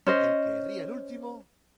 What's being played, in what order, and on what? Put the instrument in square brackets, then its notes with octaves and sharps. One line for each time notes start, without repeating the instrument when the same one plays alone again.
[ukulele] C#4 C5 D#5